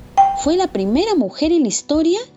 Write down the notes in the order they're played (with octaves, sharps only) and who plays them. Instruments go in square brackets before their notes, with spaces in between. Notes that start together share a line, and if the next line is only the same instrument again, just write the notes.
[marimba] G5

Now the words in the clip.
Fue la primera mujer en la historia